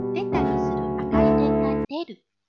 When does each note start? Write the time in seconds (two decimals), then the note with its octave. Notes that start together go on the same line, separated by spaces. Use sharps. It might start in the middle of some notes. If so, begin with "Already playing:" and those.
Already playing: B2 G3 B3 F#4
0.32 D2 C#3 F#3 C#4 F#4
1.12 D2 D3 A3 E4 A4